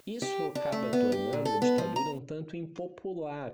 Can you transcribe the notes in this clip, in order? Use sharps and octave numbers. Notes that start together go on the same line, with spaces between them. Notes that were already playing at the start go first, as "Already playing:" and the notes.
G4
D4
A3
B3
G4
A#2
A4
B3
F3
A#5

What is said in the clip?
Isso acaba tornando a ditadura um tanto impopular.